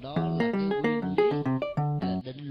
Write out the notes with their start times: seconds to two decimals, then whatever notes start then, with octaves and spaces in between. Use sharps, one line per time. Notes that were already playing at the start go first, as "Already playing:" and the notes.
0.16 E2
0.40 A#3
0.53 G3
0.71 G#4
0.84 A#3
1.02 F#2
1.18 G#4
1.31 D3
1.46 C3
1.62 D5
1.77 D3
2.02 F#2